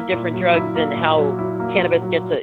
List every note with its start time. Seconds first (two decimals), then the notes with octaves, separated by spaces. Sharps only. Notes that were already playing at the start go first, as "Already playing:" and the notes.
Already playing: A#3 E4
0.12 A#2
0.34 F#3
0.54 E4
0.75 A#3
0.96 A#2
1.18 F#3
1.39 E4
1.60 A#3
1.82 A#2
2.02 F#3